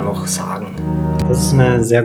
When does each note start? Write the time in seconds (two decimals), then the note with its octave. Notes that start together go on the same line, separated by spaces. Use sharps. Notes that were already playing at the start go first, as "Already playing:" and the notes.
Already playing: F#2 D#3 F#3
0.74 D#2 D#3 F#3